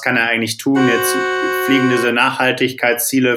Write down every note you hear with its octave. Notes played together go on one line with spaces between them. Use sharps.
F#4 C5 F#5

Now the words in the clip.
kann er eigentlich tun? Jetzt fliegen diese Nachhaltigkeitsziele